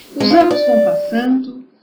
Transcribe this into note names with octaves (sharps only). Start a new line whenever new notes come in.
G#3
F4
F4
D5